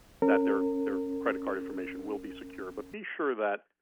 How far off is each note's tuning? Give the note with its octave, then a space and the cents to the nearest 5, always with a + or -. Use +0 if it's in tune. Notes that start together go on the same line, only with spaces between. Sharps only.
C#4 -15 A#4 -35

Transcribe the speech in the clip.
that their their credit card information will be secure. But be sure that